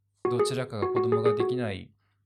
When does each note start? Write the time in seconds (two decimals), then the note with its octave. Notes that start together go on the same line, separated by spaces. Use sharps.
0.25 F#4
0.39 G#4
0.82 F#4
0.97 F#4
1.12 G#4
1.26 G#4
1.40 F#4